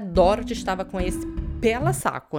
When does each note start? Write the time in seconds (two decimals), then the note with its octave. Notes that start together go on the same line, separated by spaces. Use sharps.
0.15 B3
0.57 D4
0.99 E4
1.37 D2
1.81 C#3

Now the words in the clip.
Dorothy estava com esse pela saco,